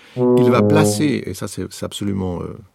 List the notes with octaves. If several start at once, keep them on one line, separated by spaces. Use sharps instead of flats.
B2
G#2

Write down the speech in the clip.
Il va placer, et ça c'est absolument euh,